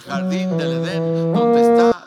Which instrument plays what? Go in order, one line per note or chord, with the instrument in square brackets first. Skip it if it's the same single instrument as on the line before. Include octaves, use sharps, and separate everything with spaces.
[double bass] F#3
E3
E3
A#3